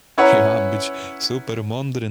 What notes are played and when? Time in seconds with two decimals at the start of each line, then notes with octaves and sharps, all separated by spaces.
0.18 C#4 E4 B4 C#5 F#5 A#5